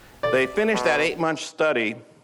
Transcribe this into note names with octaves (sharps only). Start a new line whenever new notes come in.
D5
B2